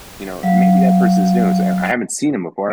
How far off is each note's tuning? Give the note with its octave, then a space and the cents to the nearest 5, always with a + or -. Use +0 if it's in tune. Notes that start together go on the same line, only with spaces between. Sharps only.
F#3 +0 F5 -15